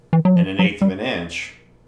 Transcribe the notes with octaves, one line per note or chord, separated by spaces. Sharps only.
E3
F#3
F3
F#3
G3